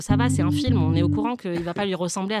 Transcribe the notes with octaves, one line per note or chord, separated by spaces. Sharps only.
G2 D3 C4
D4
G2 D3 C4
D4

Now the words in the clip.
Ça va, c'est un film, on est au courant qu'il va pas lui ressembler à